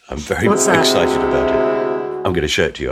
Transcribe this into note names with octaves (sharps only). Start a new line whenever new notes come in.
D2 C3 G#3 E4 F#4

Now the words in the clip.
I'm very excited about it. I'm going to show it to you.